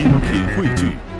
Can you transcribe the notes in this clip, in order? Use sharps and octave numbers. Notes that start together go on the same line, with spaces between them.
C3 E3 B3 C4
A#1 E2 A#2 F3
F#2
G#2
B2
F2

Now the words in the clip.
精品汇聚，